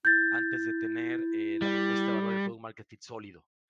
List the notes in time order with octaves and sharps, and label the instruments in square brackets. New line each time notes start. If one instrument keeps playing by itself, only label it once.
[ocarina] E4 [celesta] G6 A6
[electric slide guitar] G3